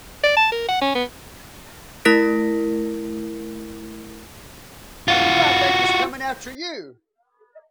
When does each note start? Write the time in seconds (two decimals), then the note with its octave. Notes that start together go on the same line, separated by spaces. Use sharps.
0.24 D5
0.37 A5
0.52 A#4
0.69 F#5
0.82 C#4
0.95 B3
2.05 A3 E4 A#4 A#6 B6 D7
5.08 F4 F#4